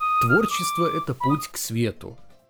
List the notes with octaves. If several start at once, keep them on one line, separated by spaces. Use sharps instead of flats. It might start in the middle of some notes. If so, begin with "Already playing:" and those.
Already playing: D#6
F6
D#6
D6
B5
D#6